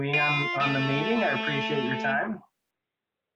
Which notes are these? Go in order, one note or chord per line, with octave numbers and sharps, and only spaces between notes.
F4
A3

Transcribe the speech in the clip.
me on, on the meeting. I appreciate your time.